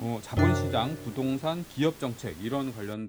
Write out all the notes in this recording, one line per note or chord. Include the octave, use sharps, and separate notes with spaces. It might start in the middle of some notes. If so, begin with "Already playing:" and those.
F#2 C3 D4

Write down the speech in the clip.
어, 자본시장, 부동산, 기업 정책 이런 관련